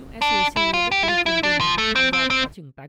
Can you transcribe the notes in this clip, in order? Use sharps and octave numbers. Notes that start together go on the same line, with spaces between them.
D4
E4
F4
G4
E4
F4
E4
D4
F3
A3
C4
C4
C4